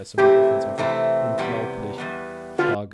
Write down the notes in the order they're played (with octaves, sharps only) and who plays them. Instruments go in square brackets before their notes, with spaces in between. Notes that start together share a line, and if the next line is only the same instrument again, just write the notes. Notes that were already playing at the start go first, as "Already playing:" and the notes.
[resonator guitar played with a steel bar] C3 E3 A3 C4 E4 [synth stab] G4
[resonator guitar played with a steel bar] C3 E3 A3 C4 E4
E2 C3 G3 B3
E2 C3 G3 B3
[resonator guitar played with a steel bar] D3 G3 B3 D4 [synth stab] F4